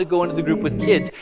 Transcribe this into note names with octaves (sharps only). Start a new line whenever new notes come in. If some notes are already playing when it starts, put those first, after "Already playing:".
E3 A#3 C#4 G#4 C5 D5
G#3 A3
B1 A#2 D#3 E3 G3 G#3
F#3 D#4 C#5 B6 C#7